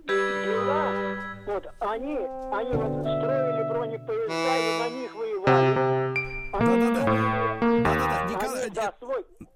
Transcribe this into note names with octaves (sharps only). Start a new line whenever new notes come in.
G3 G4 B4 E6 G#6 B6
G#2 D#6
C4
B2 D3
E5
E3
C3
C3
D7
A#3
A2
A#3
D#2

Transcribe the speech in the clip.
дела, вот, они, они вот строили бронепоезда и на них воевали. Они Да-да-да. строили... Да-да-да. Николай, они, да, свой...